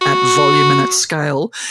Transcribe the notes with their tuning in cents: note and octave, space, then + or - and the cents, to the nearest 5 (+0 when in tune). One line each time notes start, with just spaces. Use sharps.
F#4 -5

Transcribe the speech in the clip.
at volume and at scale.